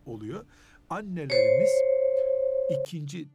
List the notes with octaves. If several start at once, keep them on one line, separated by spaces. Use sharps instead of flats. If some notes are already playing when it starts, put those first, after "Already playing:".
C5 C#5